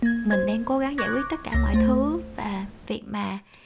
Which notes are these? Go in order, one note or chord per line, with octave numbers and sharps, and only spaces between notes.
A#3 G#6
C5 G#6
C#6 D6 F#6 G#6 A#6
D6
C#2 A#6
A3 C5